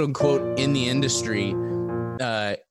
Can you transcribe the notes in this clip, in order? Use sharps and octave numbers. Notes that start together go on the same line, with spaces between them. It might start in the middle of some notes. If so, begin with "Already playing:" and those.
F3 D5
A#2
A#2
F3
F3
A#2
A#2
F3
F3
A#2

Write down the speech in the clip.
unquote in the industry, uh,